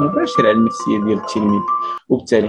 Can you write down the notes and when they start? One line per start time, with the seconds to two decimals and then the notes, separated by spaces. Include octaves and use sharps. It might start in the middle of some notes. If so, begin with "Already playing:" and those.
Already playing: G4 D6
0.13 B4
0.35 C5 D6
0.58 C5
0.80 F4 C6
1.02 C5
1.23 C5 C6
1.37 B5
1.46 F4 C6
1.68 F4 D6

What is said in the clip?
مباشر على النفسية ديال التلميذ. وبالتالي